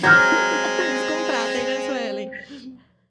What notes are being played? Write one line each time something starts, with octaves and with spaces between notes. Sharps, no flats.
F#3 G#3 C4 F6 G6 G#6